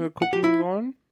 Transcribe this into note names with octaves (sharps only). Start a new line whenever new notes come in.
F#5
G4
E4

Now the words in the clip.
wir gucken sollen?